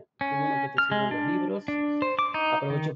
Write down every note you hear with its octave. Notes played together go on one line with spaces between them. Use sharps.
C#4
F6
G#3
D4
D4
C5
D6
D#4
D#3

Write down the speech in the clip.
qué bueno que te sirvan los libros. Aprovecho